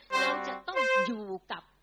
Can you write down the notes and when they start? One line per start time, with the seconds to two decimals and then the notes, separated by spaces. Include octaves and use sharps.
0.11 G3 C4 F#4 C5
0.75 C5